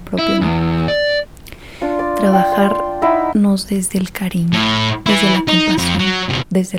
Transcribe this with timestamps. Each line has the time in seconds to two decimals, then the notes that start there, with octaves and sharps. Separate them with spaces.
0.19 E4
0.41 E2
0.88 D5
1.81 D4 F4
1.99 D5
2.33 G5
2.52 C6
3.02 D#4 E4 F#5 A#5
4.53 A2
5.06 E4 B4
5.47 D#4
5.78 F2
5.99 F#3
6.29 C#2 B2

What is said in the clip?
propio, ¿no? Trabajarnos desde el cariño, desde la compasión, desde